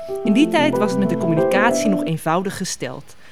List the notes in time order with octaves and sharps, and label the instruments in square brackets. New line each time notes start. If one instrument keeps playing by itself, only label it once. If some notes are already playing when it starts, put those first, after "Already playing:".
Already playing: [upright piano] E5
[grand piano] G4
A3
F3
C3
[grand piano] G4 [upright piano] B4
[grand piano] C3
A3
E4
[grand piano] G4 [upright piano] C5
[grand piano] B3
[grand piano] D4 [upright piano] E5
[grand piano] D4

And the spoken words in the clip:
In die tijd was het met de communicatie nog eenvoudig gesteld.